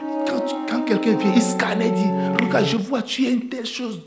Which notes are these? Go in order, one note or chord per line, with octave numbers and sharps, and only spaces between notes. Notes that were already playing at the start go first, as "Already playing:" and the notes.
Already playing: C#4 D#4
F4
C4 D#4
C4
F#4
F#3 A4
F#3
C#3
C#3